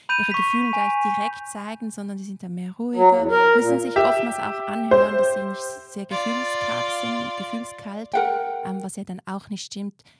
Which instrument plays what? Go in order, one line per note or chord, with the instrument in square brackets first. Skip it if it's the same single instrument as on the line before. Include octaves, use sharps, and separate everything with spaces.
[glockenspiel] B5 G6 D#7 F7
C#6 B6
G#5
[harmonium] F#3
E2
A#4
A#2
[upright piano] G4 E5
[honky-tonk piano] C5
[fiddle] F4 D5
[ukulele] A#4 F#5 G5